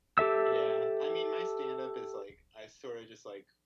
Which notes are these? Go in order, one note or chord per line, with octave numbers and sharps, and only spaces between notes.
G4 A4 E5 E6